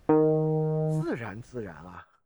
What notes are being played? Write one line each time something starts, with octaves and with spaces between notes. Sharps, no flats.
D#3